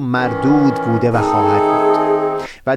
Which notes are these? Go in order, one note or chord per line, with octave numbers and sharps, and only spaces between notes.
D#3 E3 C#4
D#3 A3 C4 D#4 G#4 A4